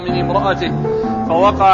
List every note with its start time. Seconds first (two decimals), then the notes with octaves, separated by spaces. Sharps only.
0.08 C#2
0.66 D2
0.84 A4
1.03 A2
1.26 C4
1.44 E1